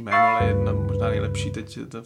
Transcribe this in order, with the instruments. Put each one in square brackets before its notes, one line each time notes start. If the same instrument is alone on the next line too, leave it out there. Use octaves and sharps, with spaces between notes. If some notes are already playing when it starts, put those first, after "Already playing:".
[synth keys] F5 B5 C#6 E6 A6 C7
D2 G2 C#3 B4